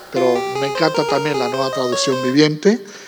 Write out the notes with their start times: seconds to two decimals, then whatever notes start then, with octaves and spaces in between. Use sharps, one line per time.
0.16 F4
0.35 G4
0.55 G#4
0.75 C5
0.94 A#4
1.09 G#4
1.14 A#4
1.34 G#4
1.54 C5
1.73 D#5
1.92 C#5
2.12 C5